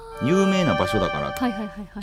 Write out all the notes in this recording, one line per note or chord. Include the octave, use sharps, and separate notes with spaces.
D5 G5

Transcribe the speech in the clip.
あ有名な場所だからっはいはいはいはい。